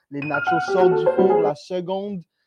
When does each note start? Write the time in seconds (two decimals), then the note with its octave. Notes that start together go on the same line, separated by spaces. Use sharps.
0.22 D#7
0.34 F6
0.47 F#5
0.68 G4
0.80 F#4
0.91 A4
1.06 C5
1.18 G3
1.30 G#4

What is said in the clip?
Les nachos sortent du four la seconde